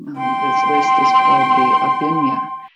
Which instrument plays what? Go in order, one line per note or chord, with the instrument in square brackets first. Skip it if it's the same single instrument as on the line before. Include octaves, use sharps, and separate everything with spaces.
[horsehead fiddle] G5 [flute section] C6